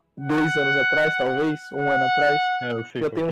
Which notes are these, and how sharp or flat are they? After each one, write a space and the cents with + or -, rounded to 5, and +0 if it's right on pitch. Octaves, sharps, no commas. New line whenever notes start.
F#5 +5
F#5 -15